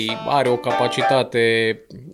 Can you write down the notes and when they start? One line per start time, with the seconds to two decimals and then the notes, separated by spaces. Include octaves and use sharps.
0.09 A3
0.46 D4
0.70 A3 D4 G4
1.00 C#5 D5 E5 G5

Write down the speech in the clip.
are o capacitate